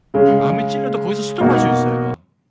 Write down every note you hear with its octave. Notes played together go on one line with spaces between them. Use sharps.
C#3 G#3 C#4
B2 A#3 D#4 F#4